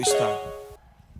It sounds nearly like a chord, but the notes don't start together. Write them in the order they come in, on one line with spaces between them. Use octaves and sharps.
F#5 G#4 C#5 D#5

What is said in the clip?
estar.